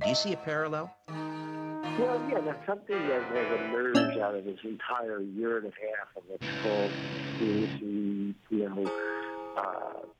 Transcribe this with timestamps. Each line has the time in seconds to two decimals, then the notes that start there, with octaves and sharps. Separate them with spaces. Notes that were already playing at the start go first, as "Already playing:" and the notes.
0.01 G#2 D#5 E5
1.08 D#3 G#3 D#4
1.83 A2 D#3 F4
2.90 F3 G3
3.04 F#2 C3 B4
3.17 A#2 D3
3.34 D3 E3
3.66 C4 B5
3.94 A#2 C#4 D4 E5 G6 E7
6.42 C#2 E3
8.85 E4 G#4 C5 G#5 A#5 D#6